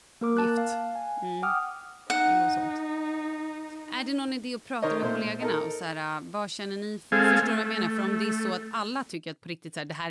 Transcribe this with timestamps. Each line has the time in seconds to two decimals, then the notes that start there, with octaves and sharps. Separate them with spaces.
0.21 A#3 A#4 D6
0.37 A5 F#6
0.58 F5
0.95 G#5
1.42 F#5 G5 D6 D#6 F6
2.10 D#4 F#5
4.82 D#3 A#4 C5 C#5 D#5
5.01 A#2 A3 C5
5.40 D#4 A4 A#4
7.12 G#3 C4 A4 F5 G#5
7.42 A3